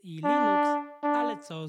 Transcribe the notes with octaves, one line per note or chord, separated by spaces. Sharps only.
D4
D4